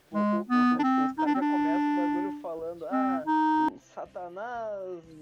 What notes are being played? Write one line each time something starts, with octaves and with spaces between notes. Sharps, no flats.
G#3
B3
D4
C4
D#4
D4
C4
D4
C4
D#4